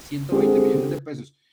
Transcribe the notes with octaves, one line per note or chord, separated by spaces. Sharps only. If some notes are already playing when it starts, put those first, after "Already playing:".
D3 G#3 C4 G4
D3